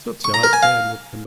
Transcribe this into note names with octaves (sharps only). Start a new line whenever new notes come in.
C#6
A#5
A#4
G#5
F5